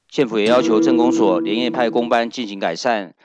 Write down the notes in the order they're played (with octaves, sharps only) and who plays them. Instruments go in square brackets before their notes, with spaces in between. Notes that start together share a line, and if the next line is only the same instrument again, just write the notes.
[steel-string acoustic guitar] D#3 E3 A#3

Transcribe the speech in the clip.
县府也要求镇公所连夜派工班进行改善。